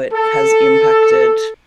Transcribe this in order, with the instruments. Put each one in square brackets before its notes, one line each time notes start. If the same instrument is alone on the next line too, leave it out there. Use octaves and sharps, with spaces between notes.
[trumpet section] A4